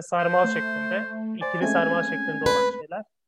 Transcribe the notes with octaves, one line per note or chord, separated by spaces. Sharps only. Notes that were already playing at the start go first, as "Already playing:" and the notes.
C5
A3
C5 D5 G#5
G#3 A3 C4 C#4 G#5
B4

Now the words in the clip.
sarmal şeklinde, ikili sarmal şeklinde olan şeyler.